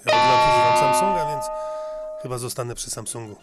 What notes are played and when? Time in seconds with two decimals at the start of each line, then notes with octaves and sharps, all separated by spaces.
0.09 D#5 A5